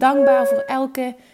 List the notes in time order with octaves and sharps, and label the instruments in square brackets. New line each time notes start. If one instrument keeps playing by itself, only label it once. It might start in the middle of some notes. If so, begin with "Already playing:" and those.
[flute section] C#5